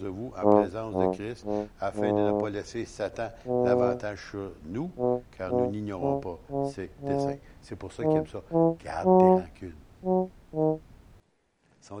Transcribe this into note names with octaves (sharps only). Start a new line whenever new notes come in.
G#2
F#2
G#2
G#2
B2
B2
B2
C#3
C#3
C#3
D#3
E3
F#3
F#3
D#3